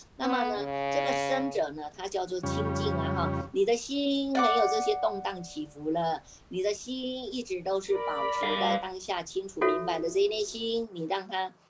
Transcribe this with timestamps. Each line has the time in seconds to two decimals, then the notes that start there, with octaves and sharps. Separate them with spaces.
0.21 B3
0.58 C#3
2.43 F2 C#3 G3 C#4
4.35 D5 F#5 D6
7.93 A#4 D5 B5
8.43 G3 F5
9.61 F4 F#4 A4 C#5 E5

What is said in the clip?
那么呢，这个生者呢，他叫做清净啊，哈。你的心没有这些动荡起伏了，你的心一直都是保持在当下清楚明白的这一内心，你让它。